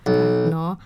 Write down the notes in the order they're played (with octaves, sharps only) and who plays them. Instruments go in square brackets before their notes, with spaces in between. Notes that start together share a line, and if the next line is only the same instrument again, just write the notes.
[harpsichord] B1